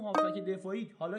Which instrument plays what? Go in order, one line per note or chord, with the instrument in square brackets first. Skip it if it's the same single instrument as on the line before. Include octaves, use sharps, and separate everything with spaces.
[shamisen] D#4 D#5